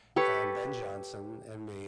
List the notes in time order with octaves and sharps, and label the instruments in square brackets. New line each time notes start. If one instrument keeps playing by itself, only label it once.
[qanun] G4 A4 B4 C#5